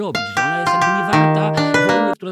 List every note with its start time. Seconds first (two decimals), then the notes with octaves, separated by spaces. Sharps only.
0.15 F5
0.37 G4
0.66 F4
0.81 G4
1.13 D#3
1.57 D4
1.74 B4
1.89 A#3